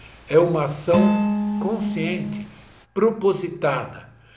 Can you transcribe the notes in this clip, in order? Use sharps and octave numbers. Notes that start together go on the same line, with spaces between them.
G#3 A5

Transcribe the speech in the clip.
é uma ação consciente, propositada,